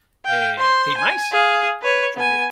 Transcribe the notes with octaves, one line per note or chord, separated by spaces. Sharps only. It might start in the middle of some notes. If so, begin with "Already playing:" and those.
F5 G5
C5 C6
G#5
G#4 F5
B4 C#5
B3 G#5